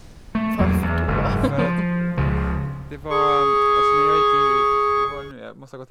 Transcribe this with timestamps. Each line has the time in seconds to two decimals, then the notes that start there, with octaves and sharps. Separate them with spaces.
0.35 A3
0.59 E2 F#3 A#3
0.82 E2
1.08 F#1 G#2 C#3
1.59 F3
2.18 C#2 C#3 F3
3.10 G#4 C#6